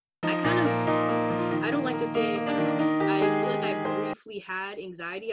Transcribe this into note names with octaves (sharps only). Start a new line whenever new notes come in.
F3 D#4
A#2
A#3
A#2 D#4
A#3
F3
F4
D#3 D#4
A#3
A#3
A#3 D#4
A#3
D4
D#3
D#3 D#4
D#3 G4
G#3 G#4
D#3 G#4
D#3 G#4
D#3 C5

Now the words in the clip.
I kind of I don't like to say I don't know. I feel like I briefly had anxiety.